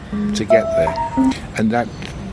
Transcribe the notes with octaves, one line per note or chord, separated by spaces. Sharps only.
G#3
E5
A#5
C4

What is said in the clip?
to get there. And that